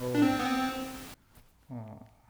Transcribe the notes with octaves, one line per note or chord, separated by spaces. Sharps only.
D4
C4
B3
C4